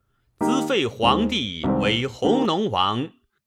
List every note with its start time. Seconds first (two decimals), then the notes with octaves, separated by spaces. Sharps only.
0.41 D#3 A#3 D#4 G4
1.03 D#2 D#3 G#3 C4
1.64 C2 C3 D#3 G#3 C4
2.24 D#3 A#3 D4 G4 A#4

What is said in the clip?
资废皇帝为弘农王。